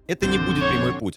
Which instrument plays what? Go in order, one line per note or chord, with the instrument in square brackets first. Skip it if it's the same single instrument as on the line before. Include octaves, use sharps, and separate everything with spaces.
[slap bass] A#1 F#2 [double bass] D3 C4 [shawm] C5
[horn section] C#5